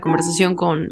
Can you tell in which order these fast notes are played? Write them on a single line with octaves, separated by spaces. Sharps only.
F4 D4 D#4